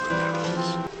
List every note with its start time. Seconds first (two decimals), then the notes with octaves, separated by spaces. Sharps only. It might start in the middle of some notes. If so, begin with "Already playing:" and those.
Already playing: C5
0.10 E3 G3
0.32 F4
0.44 F3
0.56 C4